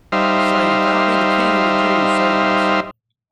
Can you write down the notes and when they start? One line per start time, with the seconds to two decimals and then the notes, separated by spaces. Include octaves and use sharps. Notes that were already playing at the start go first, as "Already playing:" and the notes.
0.12 G3 D#4 C5 E5 F5